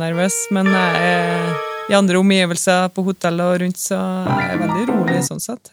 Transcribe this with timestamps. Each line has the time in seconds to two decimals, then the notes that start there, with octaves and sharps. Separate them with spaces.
0.13 A#4
0.66 A4 A#4 D5 D#5 G#6
4.26 E1 C3 G5 B5
4.37 F6 A6 B6 D7
4.54 G#2 F3 G#3
4.69 A#5 D6
4.88 D#3 A3 B3 C4 C5
5.08 C#3 F#3 B3 A#6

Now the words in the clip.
nervøs. Men jeg er i andre omgivelser, på hotellet og rundt, så er jeg veldig rolig sånn sett.